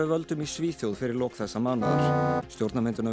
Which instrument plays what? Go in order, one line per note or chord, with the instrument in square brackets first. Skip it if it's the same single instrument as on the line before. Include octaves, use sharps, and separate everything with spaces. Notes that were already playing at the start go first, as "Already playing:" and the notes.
[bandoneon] F2 B3 [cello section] D3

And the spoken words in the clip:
við völdum í Svíþjóð fyrir lók þessa mánadar. Stjórnamynduna